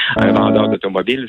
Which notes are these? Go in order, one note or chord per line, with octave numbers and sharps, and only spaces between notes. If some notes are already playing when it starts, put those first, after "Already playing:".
A2 A3 C#4
A2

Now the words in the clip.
un, vendeur d'automobile.